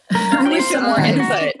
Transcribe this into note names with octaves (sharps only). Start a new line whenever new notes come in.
A#4
F5
G5
C5
F#6
D#3
F#4
D5